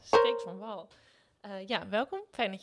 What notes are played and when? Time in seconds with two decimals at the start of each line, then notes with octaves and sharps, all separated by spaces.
0.13 A#4 C5 C#5